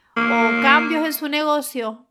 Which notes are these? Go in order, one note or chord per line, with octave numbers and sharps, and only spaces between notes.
A#3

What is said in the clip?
o cambios en su negocio,